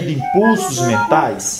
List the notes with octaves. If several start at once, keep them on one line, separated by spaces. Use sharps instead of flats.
F#5 G5
A5 B5 G#6
F#4 G4
F4 C5
G#5 A#5 F6
E4 A5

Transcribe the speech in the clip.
de impulsos mentais